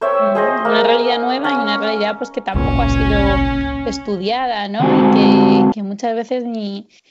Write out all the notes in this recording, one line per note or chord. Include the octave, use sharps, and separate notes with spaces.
C5 C#5 E5 G5
G#4 C5 D#5
A#3
G#5
C#4
G#1 C#2 A#2 C#4
D3 F#3 G#3 C4 F#4 G4